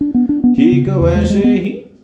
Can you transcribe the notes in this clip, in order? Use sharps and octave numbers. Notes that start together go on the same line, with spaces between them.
D4
B3
D4
B3
B3
C#3
C#3
E2
G#3
G#3
B3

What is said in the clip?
ठीक वैसे ही,